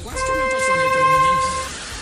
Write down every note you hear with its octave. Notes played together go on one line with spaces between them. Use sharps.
C5 C6